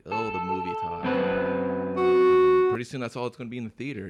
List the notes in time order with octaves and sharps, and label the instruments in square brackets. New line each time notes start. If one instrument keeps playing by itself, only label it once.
[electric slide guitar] A4
F#2 C4 B4
[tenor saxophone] F#4